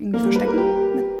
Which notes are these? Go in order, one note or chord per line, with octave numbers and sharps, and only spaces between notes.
A#3
G3
B4
A#4
G4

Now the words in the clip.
irgendwie verstecken mit,